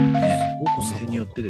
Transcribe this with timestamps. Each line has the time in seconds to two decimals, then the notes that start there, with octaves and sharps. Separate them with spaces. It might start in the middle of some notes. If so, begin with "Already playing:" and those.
Already playing: D3 A3 C4
0.14 F5
0.22 D#5
0.30 F5
0.41 F5
0.66 A5